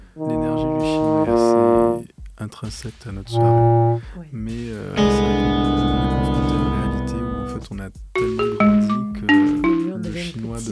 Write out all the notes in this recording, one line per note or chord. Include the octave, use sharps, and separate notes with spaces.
D#3
A#2
A#2
C2 D3 G#3 B3
F#4
G#4
G#3
D6
D4
E4